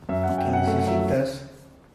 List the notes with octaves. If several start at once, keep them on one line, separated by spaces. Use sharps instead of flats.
F#2 E5
F#5
F#2
G5
F#2 F#5
A3 E5
F#5
F#3 E5